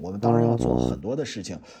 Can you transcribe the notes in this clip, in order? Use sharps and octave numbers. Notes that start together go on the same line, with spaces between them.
A#2
B1